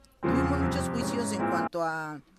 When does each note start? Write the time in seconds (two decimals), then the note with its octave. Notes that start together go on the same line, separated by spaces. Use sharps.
0.23 E2 C#3 F3 C4
0.61 F2 C3 G3
1.01 G#2 E3 G#3 C#4
1.39 A#2 G#3 C4 E4